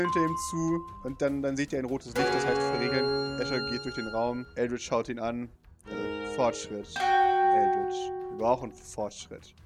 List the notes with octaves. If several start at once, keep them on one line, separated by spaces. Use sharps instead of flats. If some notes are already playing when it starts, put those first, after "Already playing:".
C6
C#3 A#3 C#4 F#4 G#4 B4 F6
G#2 A#4
F#4 G5